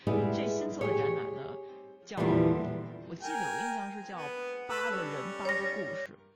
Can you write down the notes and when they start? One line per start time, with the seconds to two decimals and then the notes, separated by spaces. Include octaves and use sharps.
0.07 G3 G#3 B3 E4 G4 G#4
0.81 G4 G#4 C#5
2.17 E2 A#2 D3 E3 F3 G3
3.22 A#4 G5 G#5
4.14 B3
4.69 A4 B4
4.91 G3 C#4
5.45 C#5 A#6